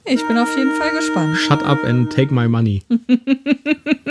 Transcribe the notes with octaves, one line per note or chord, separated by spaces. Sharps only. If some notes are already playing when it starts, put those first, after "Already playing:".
D#4 A#4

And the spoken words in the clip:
Ich bin auf jeden Fall gespannt. Shut up and take my money.